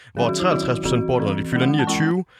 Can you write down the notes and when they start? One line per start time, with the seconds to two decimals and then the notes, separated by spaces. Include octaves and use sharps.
0.17 D#3 F#3 C#4 G#4
0.28 F#4
0.40 E4
0.51 D#3 F#3 C#4 F#4
0.85 E3 C4 F#4
1.20 E3 C4
1.53 E3 G#3 C#4
1.62 F#5
1.79 A5
1.87 E3 G#3 C#4 C#6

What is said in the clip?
hvor 53 procent bor der, når de fylder 29.